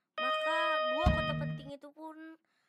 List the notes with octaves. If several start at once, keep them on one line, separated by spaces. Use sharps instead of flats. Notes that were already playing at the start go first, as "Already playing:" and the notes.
D#5
D#3 A#3